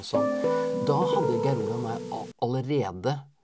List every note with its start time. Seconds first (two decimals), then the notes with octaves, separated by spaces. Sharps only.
0.14 A3 C4 D5
0.44 E3 B4
0.73 G3 B3
1.02 D3 B4
1.13 A#4
1.23 A4
1.31 F3 A#3 A#4
1.60 B2 A4
1.89 F#3 B3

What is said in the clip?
og sånn. Da hadde Geir Olav og meg allerede